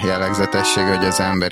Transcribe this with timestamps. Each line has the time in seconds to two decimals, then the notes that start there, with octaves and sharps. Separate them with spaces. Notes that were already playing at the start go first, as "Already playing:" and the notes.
0.02 C4 C6
0.20 C6
0.27 D#4
0.39 A#5
0.52 F#4
0.58 A5
0.76 G3 A5
1.01 C4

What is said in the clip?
jellegzetessége, hogy az ember